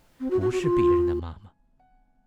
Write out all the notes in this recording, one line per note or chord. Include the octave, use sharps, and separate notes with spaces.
C4
F#4
F#4
F#4
F4